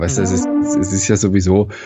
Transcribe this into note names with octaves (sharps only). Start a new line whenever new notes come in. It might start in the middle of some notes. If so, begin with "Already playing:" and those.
A#3
B3
D4
D4
D4